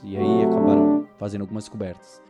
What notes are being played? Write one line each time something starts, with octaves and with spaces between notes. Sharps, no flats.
C3 F#3 A3 F#4
D4